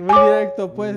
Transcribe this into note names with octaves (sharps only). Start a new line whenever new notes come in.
C#5 G#5 D6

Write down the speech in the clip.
muy directo, Muy pues,